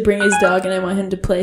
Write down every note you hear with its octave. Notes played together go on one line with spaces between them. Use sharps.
F#6
G#5
F6